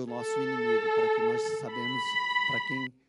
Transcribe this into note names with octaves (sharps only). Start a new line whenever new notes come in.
A4
B5